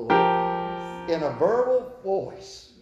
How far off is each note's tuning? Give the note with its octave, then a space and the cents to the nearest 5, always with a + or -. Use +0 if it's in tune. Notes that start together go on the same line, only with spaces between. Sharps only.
F3 +0 G4 +0 A#4 +0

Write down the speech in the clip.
Lord. In a verbal voice.